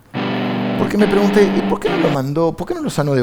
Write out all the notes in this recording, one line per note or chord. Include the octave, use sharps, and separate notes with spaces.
B2 G3 B3 D4 G4
G3 D4 G#4
D3 F3 B3 D4 F4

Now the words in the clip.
Porque me pregunté, ¿y por qué no lo mandó, por qué no lo sanó de